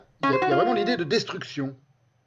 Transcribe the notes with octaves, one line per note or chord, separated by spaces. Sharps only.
C#4
C5
F#4
F4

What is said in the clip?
il y, a vraiment l'idée de destruction,